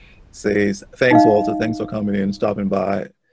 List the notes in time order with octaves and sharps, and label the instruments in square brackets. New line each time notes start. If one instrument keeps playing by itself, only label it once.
[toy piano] D#4 D#5 F5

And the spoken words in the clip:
says, "Thanks, Walter. Thanks for coming in, stopping by.